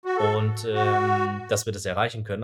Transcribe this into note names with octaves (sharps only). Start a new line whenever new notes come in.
F#4
A4
F#4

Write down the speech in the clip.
und ähm, dass wir das erreichen können.